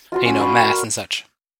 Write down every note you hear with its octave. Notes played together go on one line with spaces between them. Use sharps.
F4 F#4 C6
C#4 F#5
D5 F5 B5 C#6
A#4 F#5